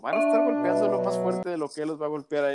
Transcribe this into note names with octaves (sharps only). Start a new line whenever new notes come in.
D4 E5
B2
F#3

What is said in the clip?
Van a estar golpeando lo más fuerte de lo que los va a golpear a